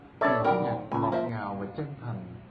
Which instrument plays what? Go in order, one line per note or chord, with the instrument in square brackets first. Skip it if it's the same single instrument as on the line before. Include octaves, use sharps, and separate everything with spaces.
[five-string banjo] D4 B4 E5 [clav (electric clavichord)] A4 C#5 D5
[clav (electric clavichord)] B1 G3 [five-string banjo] A#4 F#5 G5
[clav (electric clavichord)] C#2 [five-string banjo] G#5
[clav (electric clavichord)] F3 [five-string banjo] A#3 C5 E5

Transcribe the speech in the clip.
nhã nhặn, ngọt ngào và chân thành.